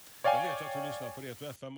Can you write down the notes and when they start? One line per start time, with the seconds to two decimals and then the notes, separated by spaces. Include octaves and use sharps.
0.24 C#5 D5 F5 G5 G#5